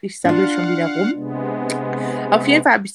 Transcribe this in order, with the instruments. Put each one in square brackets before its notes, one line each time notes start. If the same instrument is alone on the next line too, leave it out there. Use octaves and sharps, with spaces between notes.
[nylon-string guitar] D4 F4 [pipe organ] F5 F#5
[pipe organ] C3 G#3 B3